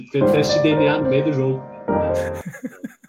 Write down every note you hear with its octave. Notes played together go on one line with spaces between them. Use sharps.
G#2 D#3 G3 C5
D5
A#4
C5
C5
F2 D#3 G3 A#4
C5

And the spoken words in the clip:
teste de DNA no meio do jogo.